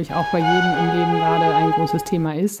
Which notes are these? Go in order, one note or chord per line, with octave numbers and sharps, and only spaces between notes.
G#5
F#5
G#4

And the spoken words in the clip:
ich auch bei jedem im Leben gerade ein großes Thema ist.